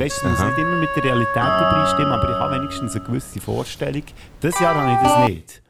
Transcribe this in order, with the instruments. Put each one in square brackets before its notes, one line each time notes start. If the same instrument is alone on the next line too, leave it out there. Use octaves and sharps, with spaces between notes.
[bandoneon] C#5
[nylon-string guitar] F#2 C#4 [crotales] D#6 E6
[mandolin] G4 B5
[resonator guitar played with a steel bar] D4